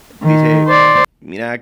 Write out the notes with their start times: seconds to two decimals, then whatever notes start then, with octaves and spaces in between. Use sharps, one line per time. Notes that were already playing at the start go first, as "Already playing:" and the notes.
0.23 D#3
0.68 C5 D5